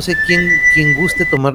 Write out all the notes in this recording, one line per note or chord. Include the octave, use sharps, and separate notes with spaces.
A6
B6
B6
B6